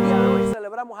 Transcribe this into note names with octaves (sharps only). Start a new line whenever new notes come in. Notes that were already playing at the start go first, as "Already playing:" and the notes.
Already playing: A#2 G3 A#3